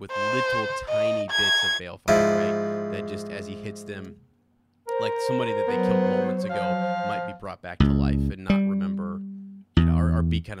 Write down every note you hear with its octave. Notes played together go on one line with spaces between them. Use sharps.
C5
D#5
G#6
G#2 F3 E4
A#4 C5
F#3 B3
F3 F5
C#2
G3
E2